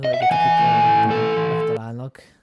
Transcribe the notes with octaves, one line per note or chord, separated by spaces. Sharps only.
D#5
E5
F#5
E3 G#5
A3
A2
E3 A4
E3